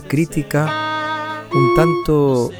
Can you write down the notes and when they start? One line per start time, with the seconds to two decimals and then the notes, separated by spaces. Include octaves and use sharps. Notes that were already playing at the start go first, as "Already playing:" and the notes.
0.66 D#4
1.52 F4 C#6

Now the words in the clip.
crítica un tanto